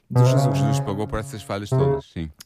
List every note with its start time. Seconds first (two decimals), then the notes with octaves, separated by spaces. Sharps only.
0.15 B2
0.26 C3
0.37 C#3
1.71 C3
1.80 C#3